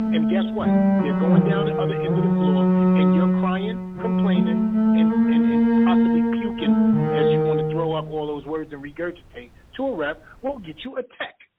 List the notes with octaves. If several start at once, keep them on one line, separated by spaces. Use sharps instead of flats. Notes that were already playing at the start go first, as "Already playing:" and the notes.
Already playing: A3
G3
F#3
D#3
F#3
F#3
A3
A3
A#3
A3
D#3